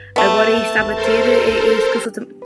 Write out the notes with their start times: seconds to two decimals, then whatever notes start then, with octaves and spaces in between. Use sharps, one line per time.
0.16 A3 B3 A5
0.95 A4 A#4 C5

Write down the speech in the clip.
agora isto está a bater, é, é isto que eu sou, tipo,